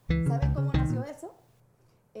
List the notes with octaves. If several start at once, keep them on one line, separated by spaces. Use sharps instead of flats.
C#2 E3
C#3
C#2
C#3
C2 D#3
A#2